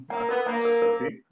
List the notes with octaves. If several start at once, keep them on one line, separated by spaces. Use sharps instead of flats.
A#3 F#5
B3 A#4
A#3 F#5
A#4
A#4